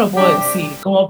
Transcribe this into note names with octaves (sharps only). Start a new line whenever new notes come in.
C3 G3 D4 G4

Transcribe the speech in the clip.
lo puedo decir? Como